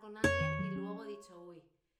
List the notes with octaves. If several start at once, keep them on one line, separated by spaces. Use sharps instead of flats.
F2 C#5
D#3
F#3
C#4